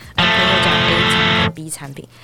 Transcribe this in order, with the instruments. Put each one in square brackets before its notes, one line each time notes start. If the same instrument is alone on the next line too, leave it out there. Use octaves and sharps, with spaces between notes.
[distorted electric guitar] F3 A3